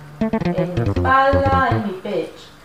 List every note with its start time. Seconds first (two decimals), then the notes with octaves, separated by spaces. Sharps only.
0.21 A3
0.33 A3
0.41 E3
0.45 F3
0.58 E3
0.77 A#2
0.86 G2
0.96 F2
1.33 F2
1.45 G2
1.52 F2
1.71 A2